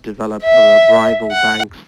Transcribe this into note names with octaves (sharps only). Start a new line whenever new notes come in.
E5
F#5